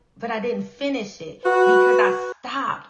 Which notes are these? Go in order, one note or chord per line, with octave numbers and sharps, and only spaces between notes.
F#4 B4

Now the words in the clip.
but I didn't finish it because I stopped.